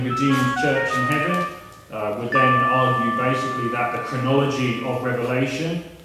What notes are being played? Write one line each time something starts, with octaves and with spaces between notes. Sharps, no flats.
E6
C#4
F#5
A#4
D#5
D5
D6 A6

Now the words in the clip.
a redeemed church in heaven uh, would then argue basically that the chronology of Revelation